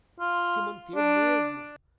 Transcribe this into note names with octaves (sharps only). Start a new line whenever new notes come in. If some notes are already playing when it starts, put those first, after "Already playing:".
F4
D4